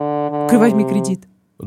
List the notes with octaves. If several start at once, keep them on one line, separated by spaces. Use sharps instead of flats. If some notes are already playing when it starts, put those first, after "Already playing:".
Already playing: D3
D3
C3